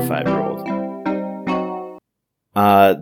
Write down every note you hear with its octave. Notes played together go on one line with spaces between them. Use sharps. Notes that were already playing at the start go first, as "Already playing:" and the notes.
Already playing: C3 E3 B3
E3 G3 C4 E4 G4
G3 C4 E4
G3 C4 D#4
F#3 C4 D#4 F#4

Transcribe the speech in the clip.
five year old. Uh,